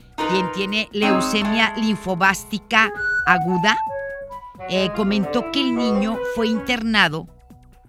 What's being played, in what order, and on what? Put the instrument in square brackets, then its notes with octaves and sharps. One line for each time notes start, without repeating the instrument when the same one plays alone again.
[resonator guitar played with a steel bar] D#4 F4 A#4 B4
G#3 C4 D#4 G#4 C#5
G#3 A3
[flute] G#4
F#6
F#5
A5
C#5
B5
[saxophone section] F#3
G#3
F4
C3
D3
E4
E4
B2
C4
B4
B4
C#4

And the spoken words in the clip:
quien tiene leucemia linfobástica aguda, eh, comentó que el niño fue internado